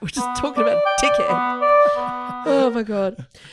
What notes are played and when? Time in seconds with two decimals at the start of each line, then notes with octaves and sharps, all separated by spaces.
0.18 B3
0.57 D5
0.86 G5
1.03 D5
1.29 B3
1.62 D5
1.96 B3
2.46 A#4